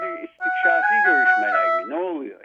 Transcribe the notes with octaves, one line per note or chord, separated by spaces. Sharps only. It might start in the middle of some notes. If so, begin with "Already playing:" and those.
Already playing: E5
F#5
F#5
G#5
F#5
F#5
F#5
E5